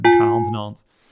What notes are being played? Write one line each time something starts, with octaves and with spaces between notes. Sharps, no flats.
F4 G#5